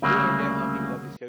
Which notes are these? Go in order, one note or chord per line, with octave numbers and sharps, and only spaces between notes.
D2 C#3 F#3 G3 A#3